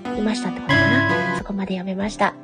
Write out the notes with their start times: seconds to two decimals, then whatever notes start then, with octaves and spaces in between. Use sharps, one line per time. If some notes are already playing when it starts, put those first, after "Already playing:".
0.05 B3
0.69 G#2 C#3 C#4 D4 E4 B5 C6 G#6
1.09 F3 F#3 B4 B6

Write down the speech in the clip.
いましたってことかな。そこまで読めました。